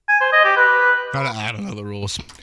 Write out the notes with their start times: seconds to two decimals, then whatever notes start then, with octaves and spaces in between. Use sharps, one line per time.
0.09 G#5
0.21 C5
0.33 D#5
0.45 G4
0.57 B4